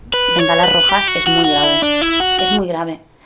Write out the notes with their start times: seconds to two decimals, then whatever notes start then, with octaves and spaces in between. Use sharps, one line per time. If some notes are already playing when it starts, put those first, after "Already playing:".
0.14 B4
0.39 C#5
0.63 B4
0.89 G4
1.08 F#4
1.27 F#4
1.44 F#4
1.64 E4
1.82 D4
2.01 E4
2.20 F#4
2.39 F#4